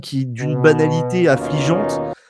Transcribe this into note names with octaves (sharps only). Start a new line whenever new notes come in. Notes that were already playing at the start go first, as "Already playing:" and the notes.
B2
D#2 B2 A#3 C#4 D#4 F4